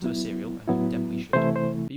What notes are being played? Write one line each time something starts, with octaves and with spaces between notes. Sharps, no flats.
F#3 B3 E4
A2 F#3 B3 E4
C3 E3 A3 E4 C5
C5